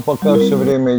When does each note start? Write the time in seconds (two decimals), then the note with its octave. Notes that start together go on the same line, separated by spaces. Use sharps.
0.22 G3
0.29 E4
0.35 A#4
0.41 C4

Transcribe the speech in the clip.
пока все время